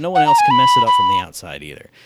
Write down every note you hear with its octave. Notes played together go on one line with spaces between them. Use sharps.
F#5
A#5
G#5
B5
B5